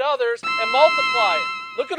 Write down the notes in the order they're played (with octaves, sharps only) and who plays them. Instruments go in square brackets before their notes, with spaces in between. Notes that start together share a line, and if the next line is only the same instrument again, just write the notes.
[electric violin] C6 E6